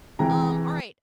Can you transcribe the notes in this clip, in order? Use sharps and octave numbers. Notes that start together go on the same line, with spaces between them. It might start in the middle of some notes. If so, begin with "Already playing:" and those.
C3 E3 G#3 G5 A#5